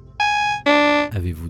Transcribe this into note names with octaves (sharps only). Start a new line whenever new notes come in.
G#5
D4